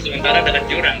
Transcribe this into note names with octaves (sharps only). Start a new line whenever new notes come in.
G#3 A#3 D#4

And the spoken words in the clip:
sementara dekat jurang